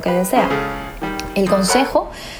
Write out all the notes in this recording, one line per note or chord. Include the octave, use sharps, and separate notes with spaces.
G4 B4
C#4 G#4 B4 C5
C#2 C#3 G#4 A4
D#3 G3
F2 D#6
A4 A#4 C#5 F#5 B5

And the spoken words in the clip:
que desea. El consejo,